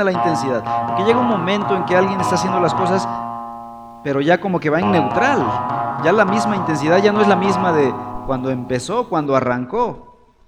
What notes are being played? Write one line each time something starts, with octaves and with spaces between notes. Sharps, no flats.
A#2
A#2
A#2
G#2 B2
B2 D#3
A#2 C#3
G#2 B2
G#2 B2
A#2
B2
A#2
G#2
A#2
G#2 B2
A#2 C#3
B2 D#3
A#2 C#3
G#2 B2
A#2
A#2
G#2 B2